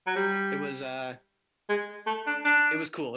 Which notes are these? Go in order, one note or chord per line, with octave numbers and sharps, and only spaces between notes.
F#3
G3
G#3
A3
D4
D4